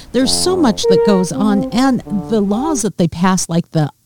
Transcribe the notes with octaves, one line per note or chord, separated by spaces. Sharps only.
F2
A#4
C4
C4
D3
G4